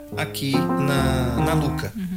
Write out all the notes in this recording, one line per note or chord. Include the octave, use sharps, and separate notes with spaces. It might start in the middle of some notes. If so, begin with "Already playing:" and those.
Already playing: D4
G#2
F3 C4
C4
D2
D#3